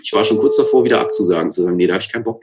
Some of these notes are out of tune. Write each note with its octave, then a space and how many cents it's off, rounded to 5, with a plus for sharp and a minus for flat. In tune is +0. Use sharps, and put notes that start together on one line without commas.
A4 -30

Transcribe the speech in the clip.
Ich war schon kurz davor, wieder abzusagen, zu sagen, nee, da habe ich keinen Bock